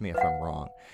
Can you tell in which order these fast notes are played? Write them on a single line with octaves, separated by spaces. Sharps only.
B4 F5 F#5